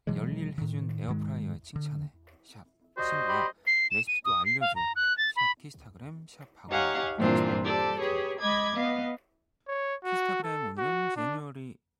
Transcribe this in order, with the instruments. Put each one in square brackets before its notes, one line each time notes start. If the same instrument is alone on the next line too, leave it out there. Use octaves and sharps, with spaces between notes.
[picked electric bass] B2 E3 F#3 G#3
A2 D#3
G#2 D#3 G#3
D3
[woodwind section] G3 F#4 D#5 [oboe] C5
[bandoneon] G4 B5 C6
[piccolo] C7
E7
D#7
D#6
C7
F5
A#5
F#6
A6
B5
[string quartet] D#4 G4 C#5 F5 F#5 G#5
G2 A#2 E3 C4 D4 F4
G4 A4 C5 D5
G4 G#4 B4 C#5
G#3 D#5 B5 D6 G#6
B3 D#5 F5
[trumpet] C#5
F#4
A4
F#4
D4